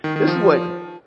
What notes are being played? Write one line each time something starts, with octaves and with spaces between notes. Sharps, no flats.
D#3
D#3
F3